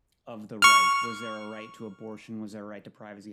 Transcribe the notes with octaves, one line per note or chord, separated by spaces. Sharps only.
C#6 F6